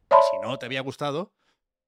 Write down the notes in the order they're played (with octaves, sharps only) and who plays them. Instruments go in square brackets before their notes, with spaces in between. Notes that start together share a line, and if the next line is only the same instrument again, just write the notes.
[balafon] C#5 D5 E5 A5 B5 C6